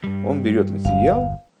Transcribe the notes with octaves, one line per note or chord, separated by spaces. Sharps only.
G2 G3
G1 E2 F5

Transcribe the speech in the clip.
Он берет материал